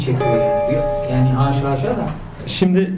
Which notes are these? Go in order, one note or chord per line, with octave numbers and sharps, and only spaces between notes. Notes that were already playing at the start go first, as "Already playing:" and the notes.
G#4 D5